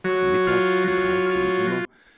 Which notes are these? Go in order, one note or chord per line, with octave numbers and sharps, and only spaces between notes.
F#3
F4
F#3
F4